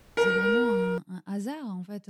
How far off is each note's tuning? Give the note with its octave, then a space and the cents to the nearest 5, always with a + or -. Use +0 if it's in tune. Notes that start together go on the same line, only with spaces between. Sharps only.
A#4 +20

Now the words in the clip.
C'est vraiment un, hasard, en fait.